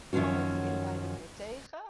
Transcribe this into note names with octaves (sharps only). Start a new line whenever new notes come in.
F#2 D#3 F3 C#4 F#4